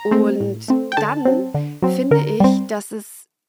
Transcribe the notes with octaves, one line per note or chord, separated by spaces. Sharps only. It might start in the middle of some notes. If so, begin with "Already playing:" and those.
Already playing: A#5
A3 C4
A2
A3 C4
G5
D3 A5
F#3 C4
D3
F#3 C4
D3 A#4
G3 C4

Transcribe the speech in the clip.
Und dann finde ich, dass es